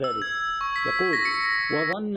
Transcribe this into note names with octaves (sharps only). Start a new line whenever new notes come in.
E6
G#6
C#6
B6
A#6
C#7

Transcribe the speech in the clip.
ذلك. يقول وظن